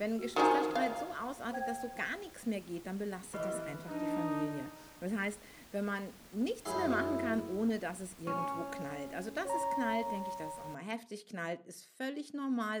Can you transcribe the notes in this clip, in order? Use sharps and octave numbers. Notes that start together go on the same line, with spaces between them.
F#4
D#3 F3 G#4 F#5 G#5 A#5
F5
C5 G5 G#6
E3 G4 B4 D#5
D4 D#4
F#2 G#3 E4 C6
C#4
C#5 A#5